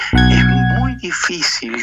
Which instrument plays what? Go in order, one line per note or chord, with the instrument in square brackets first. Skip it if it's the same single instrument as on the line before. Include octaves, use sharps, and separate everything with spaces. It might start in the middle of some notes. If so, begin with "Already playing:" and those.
[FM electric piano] B1 F#5 G#6